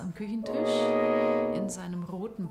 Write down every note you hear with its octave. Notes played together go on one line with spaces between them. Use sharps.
B2 A#3 D#4 G#4 C#5 D#5